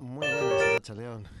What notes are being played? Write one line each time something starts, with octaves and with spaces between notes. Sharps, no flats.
D5 A6 E7 G7
A#4
G4
C#5
A#4 A6 D7